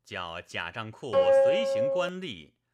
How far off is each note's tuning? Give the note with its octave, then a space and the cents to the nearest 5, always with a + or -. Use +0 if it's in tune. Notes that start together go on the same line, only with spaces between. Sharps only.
C#4 -35